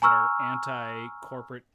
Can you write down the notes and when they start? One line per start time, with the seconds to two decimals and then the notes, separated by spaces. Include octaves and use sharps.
0.02 G#5 A#5 C#6 E6 F6